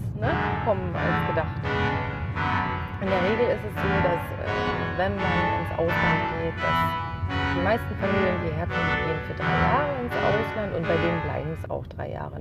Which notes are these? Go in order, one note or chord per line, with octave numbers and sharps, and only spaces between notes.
F#2 D3 G#3
E2 D3 A3
C#3 G#3 B3 D4
F#2 D3 F#3 B3
A2 F#3 B3 D4
E2 D3 A3 C#4
G#2 G#3 B3 F#4 C#5
E3 G#3 D4 A4 C#5
F#2 E3 A3 D4 A4
E3 B3 E4 B4
C#3 F#3 C#4 F#4 B4
A2 G#3 D4
F#3 B3 D4 A4
E2 D3 F#3 B3
C#3 G#3 D4 F#4
A2 G#3 D4 G#4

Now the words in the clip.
ne, kommen als gedacht. In der Regel ist es so, dass ähm, wenn man ins Ausland geht, dass die meisten Familien, die hierher kommen, die gehen für drei Jahre ins Ausland und bei denen bleiben es auch drei Jahre.